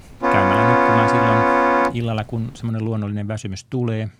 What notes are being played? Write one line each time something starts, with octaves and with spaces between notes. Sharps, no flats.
B3 C#4 F4